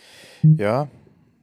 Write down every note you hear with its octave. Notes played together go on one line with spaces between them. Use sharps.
D#3